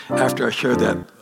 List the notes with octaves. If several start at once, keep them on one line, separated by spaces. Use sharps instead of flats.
C3 G3 D4 F4 D5
F2 D3 F3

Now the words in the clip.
after I shared that,